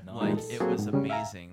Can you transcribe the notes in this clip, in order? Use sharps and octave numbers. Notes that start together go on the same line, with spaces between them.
A#2 E3 G3 G#3 D#4
A4
F#3 A#3 C4 F#4 G#4 A4
G#2
C#3 G3 C#4
E5 F5 G#5 A#5